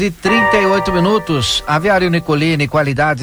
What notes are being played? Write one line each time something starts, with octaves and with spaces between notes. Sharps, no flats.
G4 B4 D5 A#5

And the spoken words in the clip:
e 38 minutos. Aviário Nicolini, qualidade